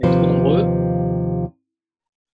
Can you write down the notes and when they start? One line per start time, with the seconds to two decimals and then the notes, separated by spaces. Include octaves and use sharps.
0.03 D#2 C3 F3 B4 C5